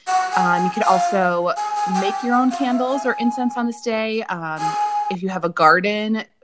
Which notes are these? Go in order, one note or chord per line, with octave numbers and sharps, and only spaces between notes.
F#5
G#5
G#5
F5
G#5
G#5
G5
G5
F#5
F5
E5
G#5
G#5